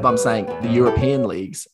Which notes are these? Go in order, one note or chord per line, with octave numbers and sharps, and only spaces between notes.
G3 B4
G5
E2 B3
F2 A2
E4 G4 A4
C#5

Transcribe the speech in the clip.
but I'm saying the European leagues